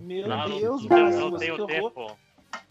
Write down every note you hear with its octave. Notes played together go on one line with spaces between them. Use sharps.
F4 F5 G5